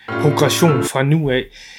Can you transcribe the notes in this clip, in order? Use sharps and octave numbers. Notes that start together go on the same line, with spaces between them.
A2 G3 C#4 F4 F6
F6
C#3 F3 A3 C#4 F4 E6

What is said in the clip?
progression fra nu af.